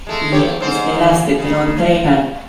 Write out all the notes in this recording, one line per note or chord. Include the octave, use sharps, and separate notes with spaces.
G#3 A3
E2 G4 C#5
G#2 C5
C#3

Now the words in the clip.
y esperaste, te lo entregan